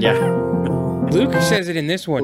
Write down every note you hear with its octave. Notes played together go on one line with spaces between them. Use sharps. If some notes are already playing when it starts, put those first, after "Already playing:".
C3 A#4
F3
F2
F2
C3
F3
F2
F3
E3 C5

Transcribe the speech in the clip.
yeah, Luke says it in this one.